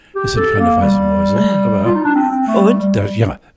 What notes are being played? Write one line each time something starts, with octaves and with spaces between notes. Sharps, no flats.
G4
A4
A#3
G3
F4
D#4
D4
C4
C4
A3
G3
G3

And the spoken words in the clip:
Es sind keine weißen Mäuse, aber und? Das, ja,